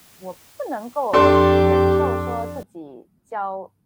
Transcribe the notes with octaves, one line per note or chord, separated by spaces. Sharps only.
F2 D4 G4 A4 D5 C6